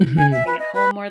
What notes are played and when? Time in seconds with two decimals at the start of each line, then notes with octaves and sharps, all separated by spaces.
0.18 G#5
0.31 E5
0.47 B4
0.59 D#5
0.74 B4